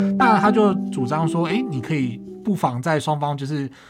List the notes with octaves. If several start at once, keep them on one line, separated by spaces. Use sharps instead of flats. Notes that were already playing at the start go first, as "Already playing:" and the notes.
Already playing: G3
F#4 G5
B3
G3
G4
E4
G4
D#4
G3
F#4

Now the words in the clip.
那他就主张说，哎，你可以不妨在双方就是。